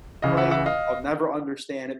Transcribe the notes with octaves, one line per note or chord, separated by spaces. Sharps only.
C#2 C#3 E3 D#5 F5
E5 F#5
E5 F#5
D#5 F5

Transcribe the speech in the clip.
play. I'll never understand it.